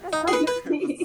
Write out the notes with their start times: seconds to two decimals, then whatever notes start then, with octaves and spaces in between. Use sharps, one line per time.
0.13 D#4
0.28 G#4
0.33 B4
0.47 B4